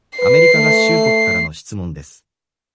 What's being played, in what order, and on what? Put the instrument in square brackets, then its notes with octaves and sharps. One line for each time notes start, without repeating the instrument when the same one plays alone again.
[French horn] B4 [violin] C7
[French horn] A3